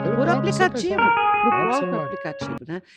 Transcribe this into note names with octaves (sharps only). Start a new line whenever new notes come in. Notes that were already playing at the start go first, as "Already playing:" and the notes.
Already playing: C#3 G#3 C#4 C#5
A#4
G#4
G#4
F#4
C#5
C#3 A#3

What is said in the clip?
Pelo Por próprio aplicativo, para o próprio próprio celular. aplicativo, né?